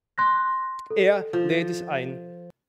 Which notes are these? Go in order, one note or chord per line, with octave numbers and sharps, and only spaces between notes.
C6 F#6 A#6
A4
F3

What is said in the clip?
Er lädt dich ein.